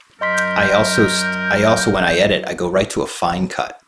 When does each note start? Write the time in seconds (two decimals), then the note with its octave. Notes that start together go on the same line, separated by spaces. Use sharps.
0.21 F#2 A#4 D#5 C6 G6 B6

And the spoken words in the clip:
I also I also when I edit, I go right to a fine cut.